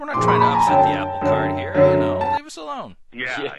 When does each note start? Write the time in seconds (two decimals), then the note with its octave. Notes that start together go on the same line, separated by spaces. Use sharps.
0.14 A#2 F3 G#3 C6 D6
0.28 B5 C#6
0.41 A5 B5
0.54 G#5 A#5
0.67 F#2 D3 F#3 G5 A5
1.21 F#2 D3 F#3
1.74 F#2 D3 F#3
2.21 A5